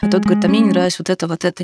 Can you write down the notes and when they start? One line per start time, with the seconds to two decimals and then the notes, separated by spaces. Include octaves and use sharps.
0.03 G#3
0.26 G#3
0.49 C#4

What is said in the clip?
А тот говорит, а мне не нравилось вот это, вот это.